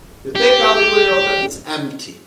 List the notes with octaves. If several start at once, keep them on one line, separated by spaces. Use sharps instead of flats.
G4